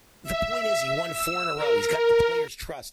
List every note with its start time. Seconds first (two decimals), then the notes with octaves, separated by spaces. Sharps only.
0.24 E5
1.11 E6
1.56 A#4